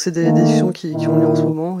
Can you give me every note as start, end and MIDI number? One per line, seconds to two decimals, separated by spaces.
0.23 0.65 51
0.23 0.65 57
0.23 0.65 58
0.93 1.49 46
0.93 1.49 51
0.93 1.49 64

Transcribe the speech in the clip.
c'est des, discussions qui, qui, ont lieu en ce moment